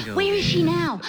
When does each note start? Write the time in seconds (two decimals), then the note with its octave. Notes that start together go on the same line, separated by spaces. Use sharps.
0.41 C3 D#3 F#3 A#3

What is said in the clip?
Go Where is she now?